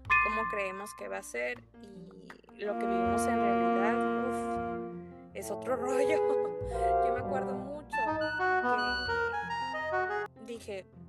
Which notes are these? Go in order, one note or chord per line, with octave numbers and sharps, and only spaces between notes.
C6 D6 A6 C7 D#7
A#3 F4
A2
G#4 B4
F#4 G4 A#4 C5 F5
B2 F#3 G3
A5
D#4
F#6
F#4
B3
F#6
A#4
G#5
A#5
D#5
F#4
G#4